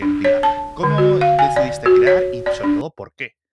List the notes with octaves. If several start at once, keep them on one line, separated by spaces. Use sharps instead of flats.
D4
C#5
A5
D3
F#4
F5
G#5
D5
F#4
C#5
D5
D4